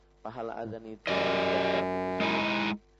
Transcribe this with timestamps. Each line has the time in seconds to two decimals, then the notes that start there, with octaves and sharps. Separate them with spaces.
1.07 F#2 G4 D5 D#5
2.20 G#3 D#4 E4